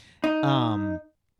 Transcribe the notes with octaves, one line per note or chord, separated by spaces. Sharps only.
D#4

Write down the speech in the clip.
Um,